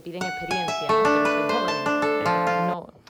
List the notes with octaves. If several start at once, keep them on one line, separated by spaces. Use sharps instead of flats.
F#5
G#5
E5
A3
D4
B4
C5
A5
D4
A4
F3
F4